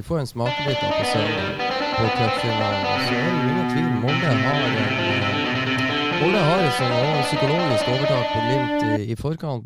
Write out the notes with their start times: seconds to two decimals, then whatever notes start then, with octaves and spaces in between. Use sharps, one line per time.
0.46 D4
0.68 D4
0.91 D#4
1.03 B3
1.14 D3
1.25 D#3
1.37 G3
1.59 B3
1.71 C4
1.82 D4
1.93 C4
2.04 B3
2.16 B3
2.27 C4
2.38 D4
2.50 D4
2.61 C4
2.72 D4
2.84 B3
2.95 C3
3.06 B2
4.08 C3
4.31 C3
4.54 D3
4.65 C3
4.76 B2
4.87 C3
4.98 F3
5.10 C3
5.22 C3
5.32 D3
5.44 B2
5.55 C3
5.67 C3
5.78 C3
5.89 D3
6.12 F3
6.34 G3
6.57 B3
6.80 C4
6.91 D#4
7.03 D4
7.14 B3
7.25 D4
7.36 D#4
7.47 D4
7.59 C4
7.71 D#4
7.82 D4
7.93 D4
8.05 D#4
8.16 D4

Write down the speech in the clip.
Vi får en smakebit da på søndag på cupfinalen, og så er det jo ingen tvil. Molde har en eh, Molde har et sånn over, psykologisk overtak på Glimt i, i forkant.